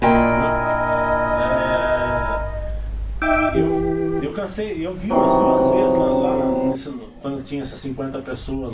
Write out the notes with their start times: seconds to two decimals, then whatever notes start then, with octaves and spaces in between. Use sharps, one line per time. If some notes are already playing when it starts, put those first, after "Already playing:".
0.02 A#2 D3 E4 A#4 D#5 G5 G#5
3.22 D#4 E5 G5 D6
3.55 E3 G4
5.10 C3 D#3 E3 F#3